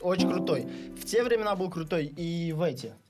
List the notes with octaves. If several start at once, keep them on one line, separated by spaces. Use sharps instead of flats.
F#3 C4 E4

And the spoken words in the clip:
Очень крутой. В те времена был крутой и в эти.